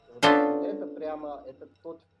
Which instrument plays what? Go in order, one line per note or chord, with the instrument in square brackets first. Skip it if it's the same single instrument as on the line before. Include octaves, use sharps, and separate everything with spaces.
[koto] B3 C#4 D4 F4 A4 C5